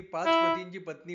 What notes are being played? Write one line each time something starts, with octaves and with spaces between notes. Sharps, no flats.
E4